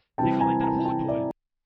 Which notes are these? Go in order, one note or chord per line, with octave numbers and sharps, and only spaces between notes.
C3 E3 G3 C4 E4 G5 A5
G#5 A#5
G#5 A#5
G5 A5
D5 E5